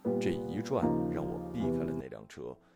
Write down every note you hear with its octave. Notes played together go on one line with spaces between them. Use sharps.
A#2 G3 B3
D#2 C#3 F3 A#3 D#4
E2 C3 E3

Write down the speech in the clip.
这一拽，让我避开了那辆车，